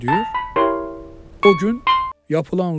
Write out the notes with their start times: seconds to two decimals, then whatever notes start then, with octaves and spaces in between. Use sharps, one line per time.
0.08 A5
0.12 A#5
0.34 B5
0.56 E4 G4 A#4 C#5 C6
1.43 C#6
1.87 C6